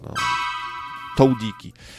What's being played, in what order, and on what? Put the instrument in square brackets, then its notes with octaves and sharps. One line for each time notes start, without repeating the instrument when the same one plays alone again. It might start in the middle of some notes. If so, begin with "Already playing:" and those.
[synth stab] B5 C#6 D#6 E6 G6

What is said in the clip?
No. Tołdiki.